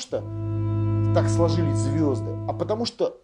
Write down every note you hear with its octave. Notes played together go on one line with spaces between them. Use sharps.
G#1 E4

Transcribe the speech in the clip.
что так сложились звезды, а потому что